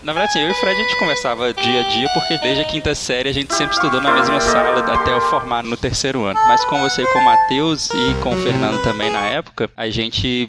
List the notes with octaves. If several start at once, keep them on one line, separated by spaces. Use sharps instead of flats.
G#5
B4
G4
F#5
D#4
E4 G4
F5 C#6
A#3 E4 C5 D5
A#3 G4 A4 D#5
G4 C6
A4
B4
F#5
C5
A5
A#4
C2
F#3
C3
B4
G#4
C#6